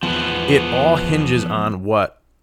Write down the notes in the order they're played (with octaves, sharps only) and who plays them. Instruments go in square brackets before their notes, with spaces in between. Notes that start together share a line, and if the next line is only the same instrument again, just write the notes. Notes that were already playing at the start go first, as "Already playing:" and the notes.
[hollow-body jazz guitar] E2 [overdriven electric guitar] F3 B3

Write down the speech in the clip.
it all hinges on what